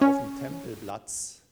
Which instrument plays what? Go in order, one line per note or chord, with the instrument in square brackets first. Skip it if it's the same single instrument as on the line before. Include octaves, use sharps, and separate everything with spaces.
[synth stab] C#4